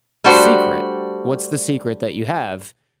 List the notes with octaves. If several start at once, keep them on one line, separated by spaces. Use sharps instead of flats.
G3 A3 D4 F#4 G4 C5